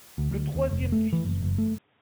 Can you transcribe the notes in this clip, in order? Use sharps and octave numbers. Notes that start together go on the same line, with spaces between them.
D2
D2
D#2
F1
A3
E3
F#1
F#1
A3